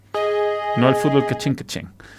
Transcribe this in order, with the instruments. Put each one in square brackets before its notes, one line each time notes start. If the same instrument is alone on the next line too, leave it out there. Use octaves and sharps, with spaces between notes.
[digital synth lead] G#4 [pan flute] D#5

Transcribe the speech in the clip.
No el fútbol cachín cachín.